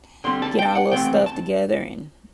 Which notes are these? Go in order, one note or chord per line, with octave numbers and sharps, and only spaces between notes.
D3 G3 C4 C6
A5
G5
F#5
C3 E3 A3 C4 G5
A5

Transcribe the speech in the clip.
get our little stuff together and